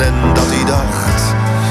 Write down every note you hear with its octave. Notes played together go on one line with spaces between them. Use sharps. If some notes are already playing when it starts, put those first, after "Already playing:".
E2